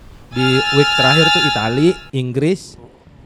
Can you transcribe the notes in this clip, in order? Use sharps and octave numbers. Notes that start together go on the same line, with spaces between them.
G#5 E6 F6 A6